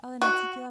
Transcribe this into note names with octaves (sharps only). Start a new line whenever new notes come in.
F#4